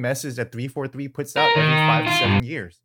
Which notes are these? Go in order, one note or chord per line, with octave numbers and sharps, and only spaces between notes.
A#4
D#3
F4
G2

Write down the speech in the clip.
message that three four three puts out every five to seven years.